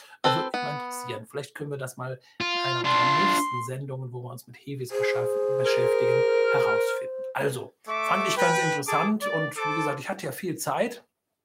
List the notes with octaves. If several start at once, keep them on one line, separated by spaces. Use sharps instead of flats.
C4 A4 B4 C5
B3
F4
D4 F4 C6
G#4 C5
A#4
A3 E5 C#6 D6
B4 G5
G#4 A4 A5 D6
D5
A4 C5 A5 D6